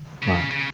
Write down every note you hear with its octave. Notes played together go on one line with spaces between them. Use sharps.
C#3
C#3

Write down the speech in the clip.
まあ、